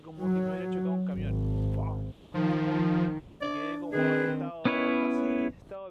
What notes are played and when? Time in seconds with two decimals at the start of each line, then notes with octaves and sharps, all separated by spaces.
0.21 F#3
1.13 G#1
2.34 D#3 F3
3.41 D4 D5
3.92 D#3 C4 G#4 B4
4.65 B3 C#4 E4 B4 C#5